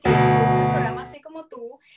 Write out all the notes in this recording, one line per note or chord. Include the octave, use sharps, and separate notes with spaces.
D2 B2